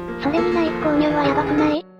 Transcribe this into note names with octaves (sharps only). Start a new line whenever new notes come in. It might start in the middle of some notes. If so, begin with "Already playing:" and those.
Already playing: F3
A#3
D#2
A#3 A4
A#3
F3
D#2
E3
E3
F1 G#4
G#4
C#3
G#4
A4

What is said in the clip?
それにナイフ購入はやばくない？